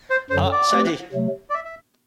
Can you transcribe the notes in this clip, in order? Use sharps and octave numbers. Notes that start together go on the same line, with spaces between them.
C5
F#2 D3 F#3 C5
D5
A3 C4 G4 B4
C3 F#3 A3
D5
E5
E5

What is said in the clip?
好了，下一题，